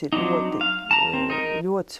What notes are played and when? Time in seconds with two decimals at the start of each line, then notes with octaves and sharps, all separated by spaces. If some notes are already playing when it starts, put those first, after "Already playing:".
0.13 F#3 C4 D4 D#4
0.61 F5
0.91 A5 A#5
1.14 C4
1.30 D#4 A#4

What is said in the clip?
ir ļoti, eh, ļoti